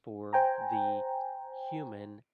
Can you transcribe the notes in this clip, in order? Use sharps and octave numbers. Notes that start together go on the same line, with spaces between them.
C5 G5 G#5 A#5